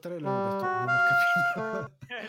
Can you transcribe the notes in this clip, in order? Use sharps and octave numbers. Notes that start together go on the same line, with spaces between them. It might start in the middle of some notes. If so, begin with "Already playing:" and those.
G3
F#4
F5
A3